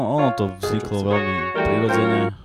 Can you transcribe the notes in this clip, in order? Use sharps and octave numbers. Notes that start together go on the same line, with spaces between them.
F4 C#5 F5
B2 G#4
F#4 G#4 C#5
E3 G3 A3 F#4 A#4 G5
F#3 C#4 F4 A#4 C5 C#5 F5 G5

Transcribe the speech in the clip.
ono to vzniklo chcem. veľmi prirodzene.